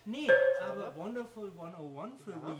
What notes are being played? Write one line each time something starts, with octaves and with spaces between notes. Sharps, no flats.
C5 C#5